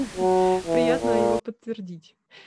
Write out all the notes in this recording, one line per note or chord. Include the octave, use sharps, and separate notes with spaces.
F#3
E3
A#2